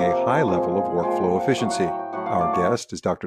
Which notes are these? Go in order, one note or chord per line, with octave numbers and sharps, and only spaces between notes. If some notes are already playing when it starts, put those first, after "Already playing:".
Already playing: C3 F3 A#3
A#5
A5
A#2 F3 G#3 G#5
A#2 F3 G#3 G5
G5
F#5
A2 F#3 A3 F5
F#5
G5
G5
A2 F#3 A3 F#5
F5
D5
C#5